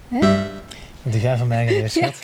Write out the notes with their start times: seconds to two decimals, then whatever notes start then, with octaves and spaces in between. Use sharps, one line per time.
0.22 G2 G3 E5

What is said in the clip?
Hè? Wat heb jij van mij geleerd, schat?